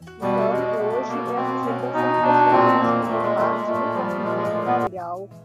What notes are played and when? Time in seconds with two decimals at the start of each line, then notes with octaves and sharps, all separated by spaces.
0.21 B2 G3
0.50 B2 G#3
0.79 B2 A3
1.08 B2 A#3
1.36 B2 C4
1.65 B2 C#4
1.93 B2 D#4
2.22 B2 D4
2.51 A#2 C4
2.79 A#2 A#3
3.08 A#2 A3
3.23 G#3
3.37 A#2 A3
3.51 G#3
3.65 A#2 A3
3.94 F3 G3
4.23 A#2 G#3
4.37 G#3
4.52 A#2
4.66 B3